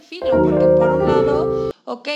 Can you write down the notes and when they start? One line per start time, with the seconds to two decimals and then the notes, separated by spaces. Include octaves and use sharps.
0.22 C5
0.32 D#2 D#3 F#3 A#4
0.52 D5
0.57 C5
0.81 A#4
1.00 G4
1.07 C2 C3 G3 A4
1.31 G4